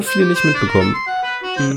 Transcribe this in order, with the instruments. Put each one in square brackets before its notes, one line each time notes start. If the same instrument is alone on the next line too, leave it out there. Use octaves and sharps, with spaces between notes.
[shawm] C5
G4
C5
D4
A#4
A4
C6
F#5
B4
F#4
C5